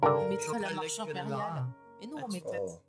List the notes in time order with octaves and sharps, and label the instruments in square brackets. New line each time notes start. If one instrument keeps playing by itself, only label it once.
[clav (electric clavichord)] G2 D3 [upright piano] A#4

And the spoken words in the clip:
Ouais, On mettra la marche impériale. Mais non, Ah, on, mettra, Oh.